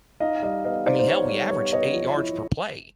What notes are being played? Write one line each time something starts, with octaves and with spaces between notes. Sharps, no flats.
D#4 D#5 F5
G3 D#5 F5
B3 D#5 F5
D#4 C5 D5
C5
B3 C#5
G3 C#5
B3 C#5
B3 C#5 D#5
F3
E4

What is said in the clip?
I mean, hell, we averaged eight yards per play.